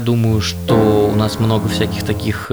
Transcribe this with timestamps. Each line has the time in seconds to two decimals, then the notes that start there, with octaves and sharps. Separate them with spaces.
0.28 F2
0.69 D2 G2 D3 G#3 C4
1.51 F2 G#2